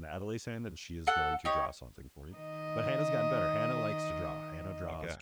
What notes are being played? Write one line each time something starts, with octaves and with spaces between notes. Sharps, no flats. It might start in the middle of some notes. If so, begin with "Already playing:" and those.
A4 F#5 F#6
D#4 G4 C#5
D#3 D#5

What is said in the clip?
Natalie's hand, and she is going to draw something for you. But Hannah's gotten better. Hannah likes to draw. Hannah draws Okay.